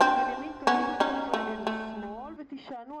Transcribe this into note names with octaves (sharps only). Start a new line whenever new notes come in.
C4 D4
B3 C#4
C#4 D#4
A3
A3